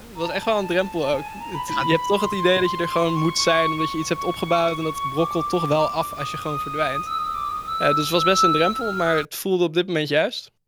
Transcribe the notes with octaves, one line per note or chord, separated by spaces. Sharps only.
A#5
A5
G#5
A5
G#5
A5
A#5
B5
B5
C6
C#6
C#6
D6
D6
D#6
E6
D#6
D6
D#6
E6
E6
F6
D#6